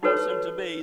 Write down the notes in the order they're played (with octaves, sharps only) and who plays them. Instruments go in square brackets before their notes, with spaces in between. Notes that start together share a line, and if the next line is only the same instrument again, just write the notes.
[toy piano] D#4 F#4 G4 A4 B4 C#5